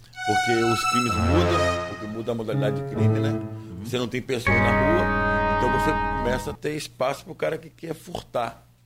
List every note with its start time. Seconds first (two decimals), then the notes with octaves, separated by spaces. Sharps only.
0.13 F#5
0.51 E6
1.08 F2
1.42 D#5
2.50 C#3
2.92 A2
4.47 D#1 G2 G#3 C#4 D#4 C#5